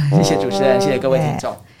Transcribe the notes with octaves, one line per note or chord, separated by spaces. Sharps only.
G2
G3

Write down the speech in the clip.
谢谢主持人，谢谢各位听众，